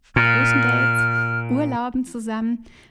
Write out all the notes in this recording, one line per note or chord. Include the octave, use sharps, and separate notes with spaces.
A#2 F6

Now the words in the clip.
großen Dates, Urlauben zusammen